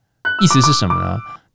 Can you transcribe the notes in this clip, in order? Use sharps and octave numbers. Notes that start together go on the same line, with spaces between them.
F#6
E6
D6
D6
D6